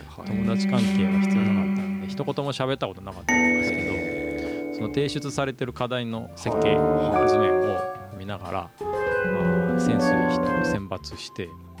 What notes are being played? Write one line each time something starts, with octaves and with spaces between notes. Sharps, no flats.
F#3 G3
E2 D3 B3 C#7
D#2 A2 D3 C4 D#4
F#4 C#5 F#5 D6
G#4
C5
B4
F#3
F3
G4
B3
D4
C#5
F4
C5
E3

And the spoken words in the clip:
友達関係は必要なかったんで、一言も喋ったことなかったんですけどその提出されてる課題の設計図面を見ながらあセンスいい人を選抜して